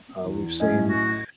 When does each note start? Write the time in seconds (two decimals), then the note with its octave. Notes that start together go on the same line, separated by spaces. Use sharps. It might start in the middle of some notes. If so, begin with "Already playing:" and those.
0.24 E2
0.60 B1 A2 C#4 D#5
0.88 F#4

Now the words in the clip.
uh, we've seen